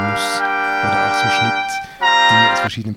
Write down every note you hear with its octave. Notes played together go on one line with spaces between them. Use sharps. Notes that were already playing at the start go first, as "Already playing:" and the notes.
Already playing: G3 A#3 D4 F5
G5
G3 C4 F4 A#5